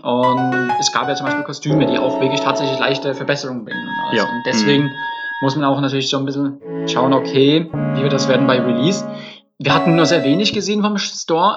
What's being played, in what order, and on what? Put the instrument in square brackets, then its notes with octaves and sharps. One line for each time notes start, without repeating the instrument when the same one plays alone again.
[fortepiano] B5
F#5
F#4
G#5
F#5
D4
[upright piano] F#3 G#4 C5 [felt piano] C#4 D#4 [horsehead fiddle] A4 A#5 [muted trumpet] E5
[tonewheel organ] A#5 G#6
[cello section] E3 C#4 [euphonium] A4
[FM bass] D3 [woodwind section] G#3 A#3 [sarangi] C#4
[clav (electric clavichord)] C#4 F#5 [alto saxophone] E5